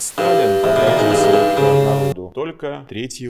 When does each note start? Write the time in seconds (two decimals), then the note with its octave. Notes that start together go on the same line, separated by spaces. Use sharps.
0.18 G2
0.64 E2
0.76 B2
0.87 A#2
0.99 G#2
1.11 G2
1.24 G#2
1.34 G2
1.57 C#3